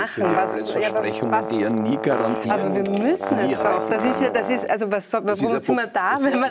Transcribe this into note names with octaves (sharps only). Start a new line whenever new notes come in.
A2
A2
A2
G2
F2
G2
A2
A2
G2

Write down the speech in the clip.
Das sind ja was, alles Versprechungen, ja, was, die ja nie garantieren. Aber wir müssen es doch. Das ist ja, das ist, also was, warum ist sind wir da, das wenn wir